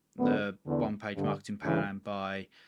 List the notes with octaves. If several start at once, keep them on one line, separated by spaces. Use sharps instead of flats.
F#2 D3 B3
E2 D3
G2 D3
D2 C#3 E3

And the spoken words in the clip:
the one page marketing plan by